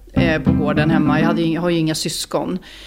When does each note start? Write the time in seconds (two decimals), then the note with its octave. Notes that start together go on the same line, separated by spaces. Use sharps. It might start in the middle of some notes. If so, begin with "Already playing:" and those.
0.16 C2 C3 G3 C4
0.47 E2 C3 G3 C4
0.76 D2 D3 A3 D4
0.91 G3 C4
1.06 D2 D3 G3 C4
1.21 A3 D4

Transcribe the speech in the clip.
eh, på gården hemma. Jag, hade ju, har ju inga syskon.